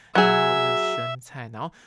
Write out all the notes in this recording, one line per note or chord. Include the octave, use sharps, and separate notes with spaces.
F#3 G#4 E5